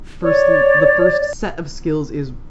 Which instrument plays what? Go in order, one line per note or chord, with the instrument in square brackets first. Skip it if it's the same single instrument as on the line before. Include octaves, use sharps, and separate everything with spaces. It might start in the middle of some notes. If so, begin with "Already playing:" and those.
[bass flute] C#5 [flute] D5